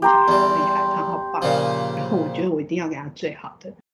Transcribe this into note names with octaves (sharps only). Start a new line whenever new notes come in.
G4 A#5 C6
E2 G3
A#2 C#3 F3